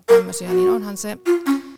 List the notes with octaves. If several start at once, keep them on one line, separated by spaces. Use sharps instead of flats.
A#4
F#4
F4
C#4